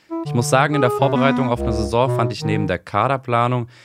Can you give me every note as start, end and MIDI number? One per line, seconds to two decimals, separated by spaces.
0.11 0.21 64
0.25 0.65 50
0.73 0.97 68
0.99 1.14 48
1.15 1.48 59
1.57 1.87 37
2.05 2.29 47
2.40 2.66 51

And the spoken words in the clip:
Ich muss sagen, in der Vorbereitung auf eine Saison fand ich neben der Kaderplanung